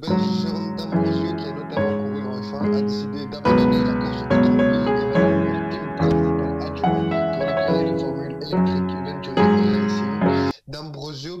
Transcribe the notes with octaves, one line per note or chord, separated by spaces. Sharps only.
G#2 F#3
F#2 E3 G#3
G#2 G#3 C#5
G#2 G#3
C#2 B2 F#3 B4
C#2 B2 F#3 C#5
C#5
G#4
F#2 E3 G#3 C#5
E2 C#3 E3 G#3
F#2 E3 G#3 F#5
E5
C#5
E5
C#5
F#2 C#3 E3 B4
F#2 F#3
G#2 F#3 G#4
F#2 C#3 F#3